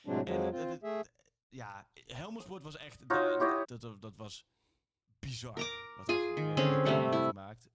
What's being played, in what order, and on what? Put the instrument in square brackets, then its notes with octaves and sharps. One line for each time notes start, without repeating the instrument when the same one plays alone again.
[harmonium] A2 C3 F#3 G#3 C4 D4
F2 F3 F#3 G#3
C4 F4
A3 G#4 E5
[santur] D#6
D#4 F4 F#4 C#5
E4 G4 C#5 D#5
[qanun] A#4 A#5 D6
F4 G#4 G#5
D#3
D3 C4 C#4 G#4
C3 G3 A3 F#5
E4